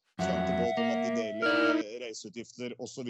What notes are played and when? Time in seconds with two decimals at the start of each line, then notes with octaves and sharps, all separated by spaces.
0.19 F2 F#3 E5 F#5
0.77 A#3
1.42 D#4 E4 A#4 D5 F6